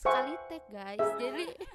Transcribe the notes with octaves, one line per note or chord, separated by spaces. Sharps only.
C5 E5 F#5 G#5 C#6
G#4 E5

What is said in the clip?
sekali take guys. Jadi